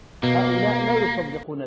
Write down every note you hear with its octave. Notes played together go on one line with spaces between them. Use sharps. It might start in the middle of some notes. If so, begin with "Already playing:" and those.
B2 A#3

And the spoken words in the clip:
هؤلاء لا يصدقون